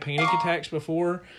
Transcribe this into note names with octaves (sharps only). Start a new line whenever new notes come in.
F5 A#5 C#6 D6